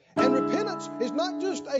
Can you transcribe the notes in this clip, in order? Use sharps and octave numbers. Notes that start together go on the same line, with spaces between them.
D3 G#3 E4 G#4 E6